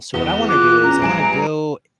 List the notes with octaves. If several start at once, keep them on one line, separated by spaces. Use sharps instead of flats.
E2 B3 G7
F4 D6 F#6
C#4 A#5
A1 G3 G#5 D7 E7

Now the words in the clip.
So what I want to do is I want to go